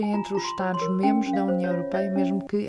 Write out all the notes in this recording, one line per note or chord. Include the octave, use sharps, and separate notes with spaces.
G#5
F4 A#5
F4 A#5
C6
C#5
C6
A#4
C#4 G5
C#4
F5
C5
C#5
F4
C#5 E5
C#4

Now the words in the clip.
entre os Estados-membros da União Europeia, mesmo que